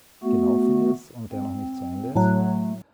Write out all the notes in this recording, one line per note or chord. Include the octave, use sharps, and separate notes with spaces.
A3 B3 F#4
C4
A2 F#3 A3